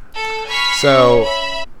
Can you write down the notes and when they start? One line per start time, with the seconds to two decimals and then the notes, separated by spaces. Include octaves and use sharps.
0.16 A4
0.48 G#5 B5 C#6 F6 B6 C7
0.83 C#4 C#5 C#6
1.22 E5 B5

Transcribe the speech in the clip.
so